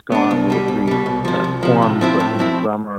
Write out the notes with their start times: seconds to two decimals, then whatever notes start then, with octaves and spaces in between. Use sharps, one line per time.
0.12 B3 D4
0.31 C2
0.50 B2 G3
0.68 C2
0.87 B2 G3
1.06 C2
1.25 C3 F3
1.44 C2
1.63 C3 F3
1.82 A2
2.01 F3 C4 E4
2.20 A2
2.39 F3 C4 E4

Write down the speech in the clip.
gone. We had re uh, with a new drummer,